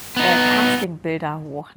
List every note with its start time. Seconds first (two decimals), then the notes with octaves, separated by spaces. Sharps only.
0.17 B3 D#4